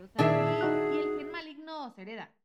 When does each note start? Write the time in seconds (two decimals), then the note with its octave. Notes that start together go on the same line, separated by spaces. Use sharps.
0.19 A#2 D#3 D4 E4 G#4 E5
0.61 D#4 F#4 F#6